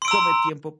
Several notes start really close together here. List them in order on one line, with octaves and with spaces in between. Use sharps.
C6 D7 E6 A#5